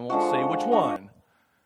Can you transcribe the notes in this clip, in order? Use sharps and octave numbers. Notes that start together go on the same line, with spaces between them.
D3 F3 G#3 F#4
D4 F#4 D#5